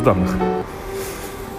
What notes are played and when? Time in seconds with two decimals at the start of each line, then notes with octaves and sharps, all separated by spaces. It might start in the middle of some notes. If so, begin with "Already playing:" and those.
Already playing: D#4 F#4
0.11 F#3
0.39 F#4 A4